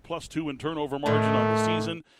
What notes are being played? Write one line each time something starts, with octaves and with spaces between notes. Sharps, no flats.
A2 D#3 A3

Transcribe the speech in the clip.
plus two in turnover margin on the season